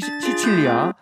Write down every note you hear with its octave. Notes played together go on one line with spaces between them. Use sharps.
D4 A6
A6
F4 G#4
A6
A3 G6
C4 F4 G#4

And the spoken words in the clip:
시칠리아